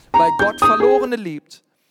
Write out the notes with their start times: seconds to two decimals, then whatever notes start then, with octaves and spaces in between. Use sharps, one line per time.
0.14 A#5
0.40 G6
0.62 D#6
0.80 G#4